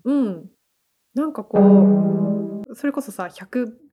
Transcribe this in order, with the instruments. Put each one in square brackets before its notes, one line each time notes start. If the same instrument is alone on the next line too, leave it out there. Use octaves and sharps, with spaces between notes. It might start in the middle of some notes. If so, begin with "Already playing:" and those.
[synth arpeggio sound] E3 G3 G#3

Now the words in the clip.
うん。なんかこ う、それこそさ、100、